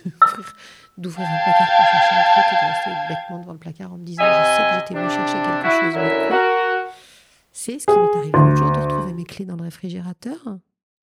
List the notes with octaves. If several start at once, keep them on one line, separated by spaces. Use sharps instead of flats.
E6
F5 G5 A5 G#6
C3 D#5 E5 G#5
C3 D4
E4 F#4
F#2 D3 F#3 E4 A#4 E5
F#4 A#4
G#4
D2